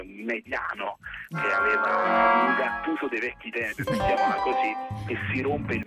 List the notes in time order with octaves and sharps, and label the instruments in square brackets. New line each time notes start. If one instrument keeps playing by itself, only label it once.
[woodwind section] A3 C#4 F#4 A4 C5 F5
F#4 A#4 C5 C#5
F#3 A#3 E4
G#5
[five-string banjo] C5
G3
G4
B5
C4
[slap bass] G#2
G2
G#2 E3
E1 A3 C#4
F#2